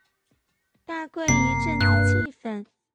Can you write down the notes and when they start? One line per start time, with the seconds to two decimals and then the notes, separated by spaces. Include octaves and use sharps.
1.28 F#1 C3 A#3 C7
1.81 G2 F#6